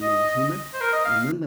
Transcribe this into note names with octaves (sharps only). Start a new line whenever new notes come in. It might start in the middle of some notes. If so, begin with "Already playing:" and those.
Already playing: D#5
C5
A#4
D#5
F5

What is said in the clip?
medicina demanda